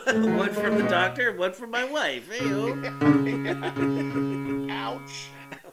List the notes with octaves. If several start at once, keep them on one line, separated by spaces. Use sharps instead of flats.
A3
F#3
G#3
G#3
A3
G#3
B2
C#3
D3
C#3
C#3
C#3
C#3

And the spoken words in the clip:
one from the doctor, one from my wife. Hey, yeah. Ouch.